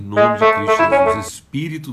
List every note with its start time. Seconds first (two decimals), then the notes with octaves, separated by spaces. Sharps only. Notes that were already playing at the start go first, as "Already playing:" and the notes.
0.17 G#3
0.41 A3
0.68 A3
0.79 E4
0.92 C#4
1.06 A3